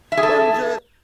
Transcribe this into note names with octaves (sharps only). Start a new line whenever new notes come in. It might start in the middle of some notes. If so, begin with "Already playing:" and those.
E5
G#4
A4